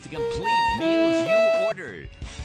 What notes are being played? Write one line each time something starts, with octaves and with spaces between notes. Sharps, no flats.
A#4
A#5
E4
E5